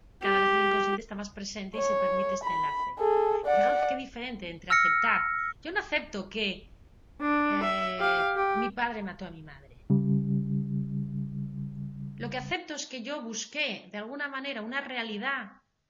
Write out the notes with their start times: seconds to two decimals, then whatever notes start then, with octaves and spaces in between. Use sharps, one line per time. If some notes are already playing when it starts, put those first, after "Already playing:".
0.23 G4
1.75 C#5
2.44 B5
2.99 G#4 A4
3.45 D5 F#5
4.70 E6 F6 A#6 C#7
7.21 D4
7.64 E5
7.99 G4 F5
8.36 G4
9.90 C#3 G3